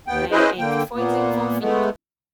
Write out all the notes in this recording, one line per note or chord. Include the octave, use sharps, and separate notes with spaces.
D#2 B3 G5
C#4 E4 G#4 B4 C5 D#5
D3 A#3 G5
A#2 A#3 B3
G#3 A3 B3